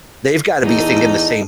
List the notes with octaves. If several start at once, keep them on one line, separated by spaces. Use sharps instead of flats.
E2 D#4 A4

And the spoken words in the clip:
they've got to be thinking the same